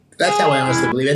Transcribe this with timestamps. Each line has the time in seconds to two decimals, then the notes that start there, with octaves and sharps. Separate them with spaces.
0.24 G#4
0.66 F2 E3 G#3 C#4 E4